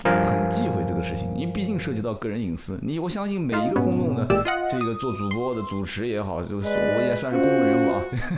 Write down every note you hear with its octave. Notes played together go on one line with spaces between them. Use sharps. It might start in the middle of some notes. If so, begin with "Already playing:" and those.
G2 F3 A#4 C5 F5 G#5
A2 D#4 F4
G#2 B2 B3 C#4
A1 A#2 G#3 G4 D5 E6
F4 D#5 F#5
D#6
C6
G#3 B4 D5
C#4 F4 F#4 C5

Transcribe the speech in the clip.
很忌讳这个事情，因为毕竟涉及到个人隐私。你我相信每一个公众的这个做主播的主持也好，就是我也算是公众人物啊，